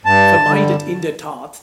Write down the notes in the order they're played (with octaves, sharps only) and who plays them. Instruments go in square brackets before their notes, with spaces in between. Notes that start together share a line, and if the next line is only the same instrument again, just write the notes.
[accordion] G2 A5
D3 G3